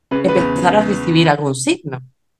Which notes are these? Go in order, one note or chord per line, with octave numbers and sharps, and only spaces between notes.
C#3 B4
B4
E2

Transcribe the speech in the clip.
empezar a recibir algún signo.